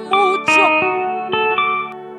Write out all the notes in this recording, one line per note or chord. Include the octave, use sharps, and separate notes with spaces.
D6
D#4
F#4
A4
D6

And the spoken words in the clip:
mucho.